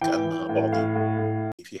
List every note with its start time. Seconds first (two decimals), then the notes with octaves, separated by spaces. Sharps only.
0.01 E3 G5
0.25 E3
0.49 A2
0.72 A2 F5
0.96 A2
1.19 A2